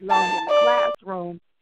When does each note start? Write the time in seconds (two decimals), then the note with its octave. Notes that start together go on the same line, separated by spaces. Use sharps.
0.11 A5
0.50 D5